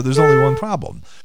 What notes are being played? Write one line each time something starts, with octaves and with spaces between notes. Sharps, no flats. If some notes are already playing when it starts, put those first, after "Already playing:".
A4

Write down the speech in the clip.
there's only one problem: